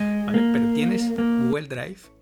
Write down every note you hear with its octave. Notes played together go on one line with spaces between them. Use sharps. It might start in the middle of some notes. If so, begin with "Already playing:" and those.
Already playing: G#3
A#3
A#3